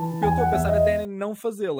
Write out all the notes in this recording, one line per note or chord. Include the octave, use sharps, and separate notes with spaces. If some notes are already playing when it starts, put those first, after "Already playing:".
Already playing: E3 A5
E2 G#5
F#5
E2 E5
D#5